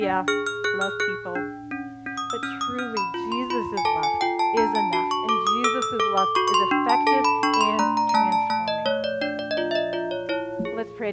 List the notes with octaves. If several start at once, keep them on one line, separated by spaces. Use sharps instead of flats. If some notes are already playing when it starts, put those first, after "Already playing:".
Already playing: D4
G#4 F6
F6
G#4 F#6
F6
G#4 F#6
D4
C#4
C#4
D#6
E6
C#4 F6
D#6
C#4 F6
B5
F4
C6
F4 B5
G#5
A4 A5
G#5
F4 G5
A5
D4 A#5
A5
F#4 A5
C#6
A4 D6
D#6
A4 E6
E6
A4 D6
D6
F#4 C#6
C#6
C6
D4
A5
A4 A5
B5
D4 C#6
B5
C6
A3 A#5
A#5
A#5
A3 A5
A5
A3 A5
D#5
A3 C#5
D5
D4 D5
D5
D#5
F4 D5
E5
D#5
F4 D5
C#5
E4 C#5
G#4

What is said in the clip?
yeah, love people. But truly, Jesus' love is enough. And Jesus' love is effective and transforming. Let's pray